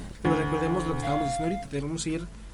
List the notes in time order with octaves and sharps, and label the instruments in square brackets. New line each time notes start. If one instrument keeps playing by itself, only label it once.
[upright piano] D2
[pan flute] F5